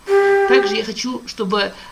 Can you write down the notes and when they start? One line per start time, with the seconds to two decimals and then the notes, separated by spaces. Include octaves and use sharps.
0.08 G4